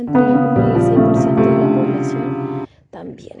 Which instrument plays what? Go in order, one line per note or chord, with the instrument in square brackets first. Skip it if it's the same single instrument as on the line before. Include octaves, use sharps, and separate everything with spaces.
[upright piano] D3
[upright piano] C#3 [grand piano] B3
[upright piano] C#3
[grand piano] A#1 [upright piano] G3
[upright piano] F3
[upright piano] C#3 [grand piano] A3
[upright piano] C3
[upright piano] C3 [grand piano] A3
[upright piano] D3